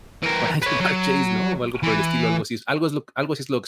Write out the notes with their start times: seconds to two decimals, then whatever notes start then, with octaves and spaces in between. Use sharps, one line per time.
0.23 E3 A#4
0.62 B4 C#5
0.80 F#3
1.83 E3